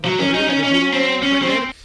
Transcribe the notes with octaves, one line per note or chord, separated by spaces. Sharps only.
F#3
C#4
D#4
C#4
C#4
C4
C#4
C4